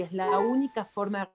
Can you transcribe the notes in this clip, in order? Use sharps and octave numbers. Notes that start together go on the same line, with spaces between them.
G#4
B5
A#4
A5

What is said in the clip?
es la única forma de